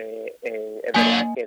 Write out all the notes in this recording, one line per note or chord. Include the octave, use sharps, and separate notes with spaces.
F#3 A#3 D4 G#5